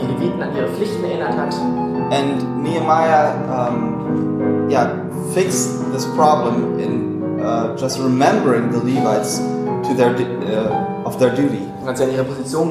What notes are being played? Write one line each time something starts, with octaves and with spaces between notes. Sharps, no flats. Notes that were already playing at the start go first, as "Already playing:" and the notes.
Already playing: E2 B2 G3 A#3 D5
E2 B2 G3 A#3
A2 F3 A#3 D#5
A2 F3 A#3
E2 C#3 F3 G#3 B3 G#5
A5
E2 C#3 F3 G#3 B3 G#5
G#5
C3 F3 G#3 B3 A5
C3 F3 G#3 B3
B2 G3 A#3 A5
G5
B2 G3 A#3 F5
E2 C3 D#3 G3 A#3
E2 C3 D#3 G3 A#3
G#2 D#3 G#3 B3
G#2 D#3 G#3 B3 C5
F2 D3 F#3
F2 D3 F#3
C3 E3 G#3 B3
C3 E3 G#3 B3 B4
A#4
F#2 C#3 F3 G#3 B3 A#4
F#2 C#3 F3 G#3 B3
G#2 D#3 F#3
G#2 D#3 F#3 C#5
D#5
C#3 F3 A#3
C#3 F3 A#3 E5
C3 D#3 F#3 B3
C3 D#3 F#3 B3
C#3 E3 G#3 B3 F#5
C#3 E3 G#3 B3
B2 F#3 A#3 G#5
G#5
B2 F#3 A#3 G#5
F#2 C#3 E3 G3
C#3 E3 G3 G5